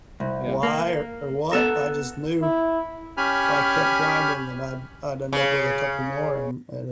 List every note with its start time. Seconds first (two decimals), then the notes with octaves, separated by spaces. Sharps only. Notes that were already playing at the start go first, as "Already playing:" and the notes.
0.20 C2
0.63 A#3
1.51 B3 A4 A#4
2.42 E4
3.17 C#4 G4 G#5 B5 F6
5.33 C#3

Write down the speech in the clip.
Yeah. why or, or what. I just knew if I kept grinding, then I'd I'd end up with a couple more, and, and